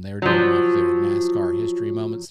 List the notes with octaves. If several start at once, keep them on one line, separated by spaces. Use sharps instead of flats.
F3 F#3